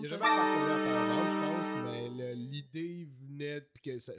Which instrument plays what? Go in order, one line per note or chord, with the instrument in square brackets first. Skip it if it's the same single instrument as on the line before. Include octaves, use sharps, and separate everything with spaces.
[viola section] G3 D#4 A4 [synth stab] A5 D6 A#6